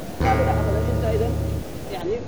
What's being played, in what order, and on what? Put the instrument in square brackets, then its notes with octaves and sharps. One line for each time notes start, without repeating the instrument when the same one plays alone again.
[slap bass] D#2 A2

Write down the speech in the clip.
قالوا لا ابدا أنت اذا يعني